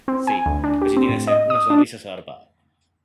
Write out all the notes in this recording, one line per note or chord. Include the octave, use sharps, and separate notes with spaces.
C4
G#5
D2
D4
G4
C4
A2
D#5
D#6
D4